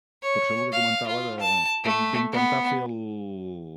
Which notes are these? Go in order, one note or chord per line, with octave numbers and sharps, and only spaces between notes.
C#5
F5
F4
A5
A3
B3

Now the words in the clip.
Per això el que comentava d'intentar fer el...